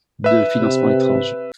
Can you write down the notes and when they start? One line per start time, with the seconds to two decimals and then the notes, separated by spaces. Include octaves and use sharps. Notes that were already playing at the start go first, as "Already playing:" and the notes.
0.24 B4 E5
0.58 C3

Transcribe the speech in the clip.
de financement étranger.